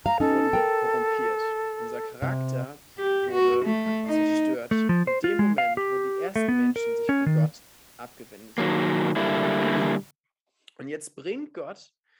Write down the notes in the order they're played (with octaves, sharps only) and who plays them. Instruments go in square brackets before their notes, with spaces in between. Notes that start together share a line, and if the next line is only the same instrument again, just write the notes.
[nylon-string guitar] F5 [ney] A#5
[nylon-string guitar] C#4 D#4 [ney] A4
[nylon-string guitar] A#4 G5
C3
[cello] G4
F#4
A3
D#4
[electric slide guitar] A3
F3
C5
F4
G#3
F5
G4
A3
B3
A#4
C#4
D#3
D#3 F#3 A#3
D3 G3 A#3 E4